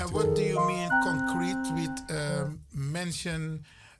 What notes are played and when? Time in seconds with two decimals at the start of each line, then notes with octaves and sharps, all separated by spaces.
0.14 D#3 D#4 G#4 A4
0.55 D#5 F5 C6
0.90 C4 G5 A#5 F#6
2.28 F3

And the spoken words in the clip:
And what do you mean concrete with um, mention